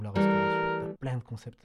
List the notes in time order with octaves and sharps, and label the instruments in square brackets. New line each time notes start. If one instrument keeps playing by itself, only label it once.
[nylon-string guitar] E3 G3 A3 [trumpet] A#4